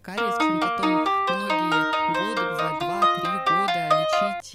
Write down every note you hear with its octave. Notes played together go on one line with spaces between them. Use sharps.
A#3
D#4
A#3
D#4
G4
C5
D#4
A#4
D#4
C5
A#3
D#4
F4
D#5
C4
G4
F4
D#5
F4